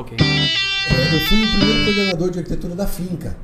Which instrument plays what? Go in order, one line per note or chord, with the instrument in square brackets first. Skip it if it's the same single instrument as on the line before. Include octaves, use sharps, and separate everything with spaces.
[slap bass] D2 D3 G3 C4 [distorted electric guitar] G4
[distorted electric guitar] E4
G4
[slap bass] G1 G2 E3
[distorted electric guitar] A4
G4
[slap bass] G1 G2 G3 D4 [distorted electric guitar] E4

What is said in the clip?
ok. É, eu fui o primeiro coordenador de arquitetura da finca.